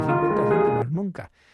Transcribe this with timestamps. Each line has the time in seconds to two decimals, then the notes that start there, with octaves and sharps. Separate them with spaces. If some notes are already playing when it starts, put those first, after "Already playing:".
Already playing: D#3
0.09 F4
0.30 G#3
0.51 G#4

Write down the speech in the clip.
50 céntimos, nunca.